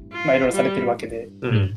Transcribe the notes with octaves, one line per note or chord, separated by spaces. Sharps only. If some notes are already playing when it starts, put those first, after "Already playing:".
F4
G3